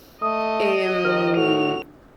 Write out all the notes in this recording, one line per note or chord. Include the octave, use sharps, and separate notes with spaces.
A3 D#5 D#6
D#2 D#3 C5 F6
A2 F#4 F7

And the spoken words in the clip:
Eh,